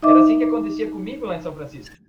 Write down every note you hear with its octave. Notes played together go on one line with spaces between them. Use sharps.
D#4 D#5 E5 D6